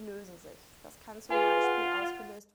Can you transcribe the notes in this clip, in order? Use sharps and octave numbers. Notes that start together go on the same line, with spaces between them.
F4 G#4 B4 G#5
F#5